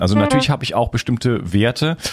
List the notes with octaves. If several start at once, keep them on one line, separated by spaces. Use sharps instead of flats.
D4
C4